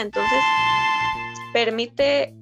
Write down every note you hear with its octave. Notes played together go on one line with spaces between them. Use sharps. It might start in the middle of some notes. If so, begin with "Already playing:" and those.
A5 C6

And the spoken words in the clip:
entonces permite